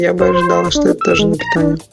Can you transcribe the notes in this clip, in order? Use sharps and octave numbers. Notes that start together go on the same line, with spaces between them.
C5
D4
E6
G#3
A#5
D4